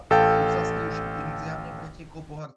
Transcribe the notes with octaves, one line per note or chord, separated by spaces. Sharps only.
A1 A4 F5 G5